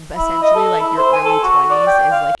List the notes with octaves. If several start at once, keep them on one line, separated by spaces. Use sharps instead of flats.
E4
D#5
A4
E4
C5
G#5
A4
F#4
D5
G5
F5